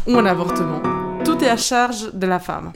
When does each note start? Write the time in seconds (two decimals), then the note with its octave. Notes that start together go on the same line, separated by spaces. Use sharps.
0.14 F#3 D6
0.49 B3 E4 D6
0.84 F#3 D6
1.20 B3 E4